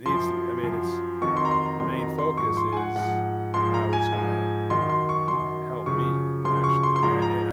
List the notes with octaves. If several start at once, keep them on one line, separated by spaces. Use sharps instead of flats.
F#2 F3 C6
F#2 F3
F2 D#3 F#3 C#6
C6
A#5
C6
A#5
F2 D#3 F#3 C6
A#5
C6
G#2 F3 C#6
C6
G#5
F#5
G#2 F3 F#5
G#2 F3 C6
A#5
G#5
G#2 F3
F#2 D#3 F#3 C6
C6
C#6
F#2 D#3 F#3 C6
F#2 C#3 F3 C#6
F#2 C#3 F3 C6
C#6
C6
C6
G#2 F3 A#5
A#5